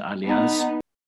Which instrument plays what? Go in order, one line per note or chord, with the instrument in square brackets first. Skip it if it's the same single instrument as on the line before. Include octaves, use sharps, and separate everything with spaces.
[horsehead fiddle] B3 D#4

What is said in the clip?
Allianz,